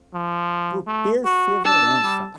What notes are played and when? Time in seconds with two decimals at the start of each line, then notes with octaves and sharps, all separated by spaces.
0.13 F3
0.86 A3
1.24 F#4
1.65 D4 A5 E6
2.03 G3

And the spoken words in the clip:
por perseverança. A